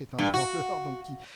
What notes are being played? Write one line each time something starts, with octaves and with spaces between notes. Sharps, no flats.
G2
F#4